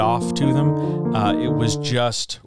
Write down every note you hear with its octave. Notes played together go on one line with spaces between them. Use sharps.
F3
A#3
D#4
D3
F3
A#3
D#4
D3